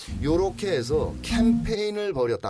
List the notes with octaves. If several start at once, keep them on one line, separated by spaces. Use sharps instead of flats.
F#1 F#2
A#2
B1 F3
A#3
E3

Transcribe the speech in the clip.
요렇게 해서 캠페인을 벌였다.